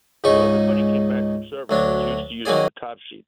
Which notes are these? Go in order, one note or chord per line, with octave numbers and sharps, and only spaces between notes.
C#2 G#2 C#3 D#4 C#6
D2 F#3 D4
D#3 F#3 A#3 G#4 D5